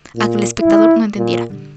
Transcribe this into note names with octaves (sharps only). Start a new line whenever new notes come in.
A#2
E4
A#2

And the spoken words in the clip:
a que el espectador no entendiera.